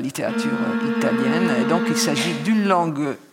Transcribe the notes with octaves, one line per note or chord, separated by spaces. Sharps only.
A3 A#3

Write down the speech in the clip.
littérature italienne. Et donc, il s'agit d'une langue